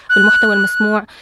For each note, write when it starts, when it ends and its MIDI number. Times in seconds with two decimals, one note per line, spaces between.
0.09 0.96 90